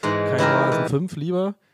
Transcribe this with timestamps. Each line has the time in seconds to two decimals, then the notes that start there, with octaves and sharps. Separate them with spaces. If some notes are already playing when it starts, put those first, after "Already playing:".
0.03 G#2 E3 G#3
0.38 E3 G#3 E4 G4 A#4
0.72 E3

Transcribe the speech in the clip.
kein Oasen 5 lieber